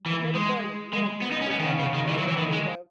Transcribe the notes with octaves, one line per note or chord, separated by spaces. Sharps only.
E3
G#3
G#3
B3
D#4
C#4
B3
D#3
C#3
C#3
D#3
E3
F#3
E3
D#3
G#3